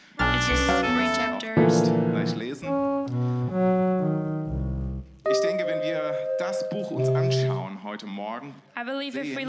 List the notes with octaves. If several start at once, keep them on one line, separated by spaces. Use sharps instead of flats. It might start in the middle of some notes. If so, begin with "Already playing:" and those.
B1 D4 G#5 A5 F6 A6
C2 C#4 B4 C#7 D7
F#3 F5
E2 C#4 A4 D#7
B3 E5
A#2 D3 E3 F3 A3 A#3
C#4
B2
F#3
D#3
C2
G4 D#5
C5
C3